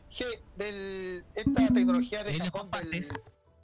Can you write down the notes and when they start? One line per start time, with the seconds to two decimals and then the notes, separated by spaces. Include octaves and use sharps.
1.46 C#4
1.58 C4
1.70 B3